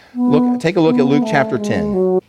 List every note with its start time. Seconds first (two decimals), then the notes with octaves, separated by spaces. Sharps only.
0.14 B3
0.86 B3
1.10 B3
1.22 A3
1.58 G#3
1.94 F#3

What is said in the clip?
Look, take a look at Luke chapter 10.